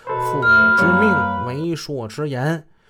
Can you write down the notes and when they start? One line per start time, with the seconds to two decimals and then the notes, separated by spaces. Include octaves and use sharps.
0.07 B2 A4 B4 C5
0.42 D2 F6
0.78 F#2 G3 A#3 C#5